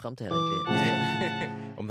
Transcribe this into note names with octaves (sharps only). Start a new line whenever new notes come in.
E3 D6
A2 C#3 F3 F#5 A5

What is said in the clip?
fram til her, egentlig? Skal, Om